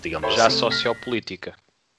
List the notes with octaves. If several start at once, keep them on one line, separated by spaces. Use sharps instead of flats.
A4 C5 C#5 E5 G5 B5
C3 A3
F6 A#6 B6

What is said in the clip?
digamos Já assim. sociopolítica.